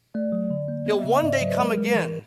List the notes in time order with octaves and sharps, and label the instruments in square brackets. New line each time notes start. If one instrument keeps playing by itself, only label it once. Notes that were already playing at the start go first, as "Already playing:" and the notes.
[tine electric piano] A3 [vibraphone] D5
[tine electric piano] F#3
D3
A#3
[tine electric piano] B3 [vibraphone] D#5
[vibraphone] E5
[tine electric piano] C#3
[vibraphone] D#5
[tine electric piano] G#2 [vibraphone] D5
[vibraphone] C5
[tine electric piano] F#3
[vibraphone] B4
[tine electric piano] G#3 [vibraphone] A#4
[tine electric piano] G#3
E3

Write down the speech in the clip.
He'll one day come again.